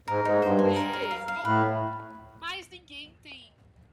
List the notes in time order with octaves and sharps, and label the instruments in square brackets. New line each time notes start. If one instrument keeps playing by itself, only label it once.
[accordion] G#2 [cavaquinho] A#4
[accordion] G#2 [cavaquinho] D#4
[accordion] G2 [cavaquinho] C5
[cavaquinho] G#5
A#4
A#4
F5
F5
[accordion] A2 [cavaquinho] B4